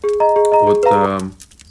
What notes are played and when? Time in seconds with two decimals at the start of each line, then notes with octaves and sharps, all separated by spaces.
0.04 G#4
0.20 D#5 A#5
0.36 G#4
0.52 D#5 A#5
0.67 G#4
0.83 B4 F5 A#5